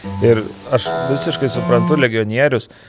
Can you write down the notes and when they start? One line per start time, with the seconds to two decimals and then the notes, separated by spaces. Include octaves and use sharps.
0.04 G2
0.86 E2
1.54 F3